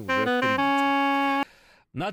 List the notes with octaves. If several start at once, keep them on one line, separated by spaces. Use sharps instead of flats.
C4
B3
C4
C#4